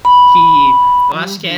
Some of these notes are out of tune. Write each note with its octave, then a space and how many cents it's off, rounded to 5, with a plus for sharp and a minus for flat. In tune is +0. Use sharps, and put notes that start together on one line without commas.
B5 -5